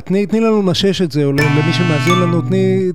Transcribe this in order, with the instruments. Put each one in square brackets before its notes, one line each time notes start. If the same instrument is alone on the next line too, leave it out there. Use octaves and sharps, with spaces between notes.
[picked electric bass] B2 D3 [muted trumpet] A3 [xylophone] A6 D7
[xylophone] D6 C#7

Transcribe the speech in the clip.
תני, תני לנו למשש את זה, או ל- למי שמאזין לנו, תני,